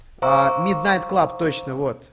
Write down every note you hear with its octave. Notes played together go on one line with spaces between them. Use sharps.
C5 F5 A#5 C#6 D6 E6